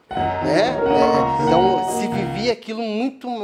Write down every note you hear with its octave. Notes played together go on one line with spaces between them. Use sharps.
F#5
F#2 D#5
D#3 F#3 D#4
F#3 C#5
A#4
F#5
A#3 C#4 D#5
C#6
C#2 A#5
C#3 A#3 D#4 A#4
F#5
F#3
A#3 F#4 D#5
C#2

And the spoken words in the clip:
É. Né? né? Então se vivia aquilo muito